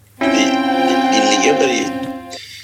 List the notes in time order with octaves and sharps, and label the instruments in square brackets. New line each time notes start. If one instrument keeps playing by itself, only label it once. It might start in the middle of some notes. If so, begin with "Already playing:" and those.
[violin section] C4 F4 [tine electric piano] C#4 [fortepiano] E4 [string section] G5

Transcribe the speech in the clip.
vi, vi, vi lever i ett